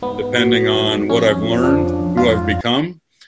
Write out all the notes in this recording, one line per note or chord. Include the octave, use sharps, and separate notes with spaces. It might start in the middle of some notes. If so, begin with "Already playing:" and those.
G#2 B3
G#2
F#3
F#3
G#2
G#2
F2 C#4
F2
F3
F3 D4
F2
F2
G#2 F4
G#2